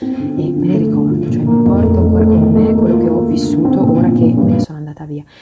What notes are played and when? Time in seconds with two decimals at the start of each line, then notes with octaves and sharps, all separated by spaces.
0.02 C4
0.20 D3
0.38 F3
0.56 D3
0.74 A3
0.92 D3
1.10 F3
1.28 A#2
1.46 A#3
1.65 F2
1.83 A3
2.01 A3
2.19 A3
2.37 D#3
2.55 A3
2.74 A#3
2.92 F4
3.10 A#3
3.29 D3
3.47 D3
3.65 C4
3.83 A#2
4.01 F3
4.19 A#2
4.37 G2